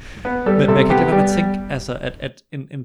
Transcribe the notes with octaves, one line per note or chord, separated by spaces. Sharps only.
B3
G3 A4
C3 A4
B3 G4
G3 G4